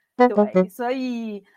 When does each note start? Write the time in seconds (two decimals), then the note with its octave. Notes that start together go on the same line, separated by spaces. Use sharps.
0.20 B3
0.37 G#3
0.55 F#3